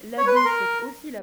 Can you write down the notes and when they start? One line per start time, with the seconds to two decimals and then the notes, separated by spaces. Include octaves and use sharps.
0.18 C#5
0.27 B4
0.36 C6
0.45 A#4